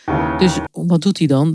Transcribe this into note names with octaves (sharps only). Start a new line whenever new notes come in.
D#2 C#3 E3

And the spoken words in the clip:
Dus wat doet hij dan?